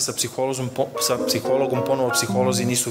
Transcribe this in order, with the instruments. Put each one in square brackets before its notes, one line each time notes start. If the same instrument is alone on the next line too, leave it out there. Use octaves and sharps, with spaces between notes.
[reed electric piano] A#4 D5 C#6
B3 C4 D#4 A4 B4 C5
B3 F#4 A#4 C5 F#5 G5
C#4 A#4 C#5 E5 A#5
F5 G#5 C#6 F6
A2 G3 F5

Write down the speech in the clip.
sa psihologom, sa psihologom ponovo psiholozi nisu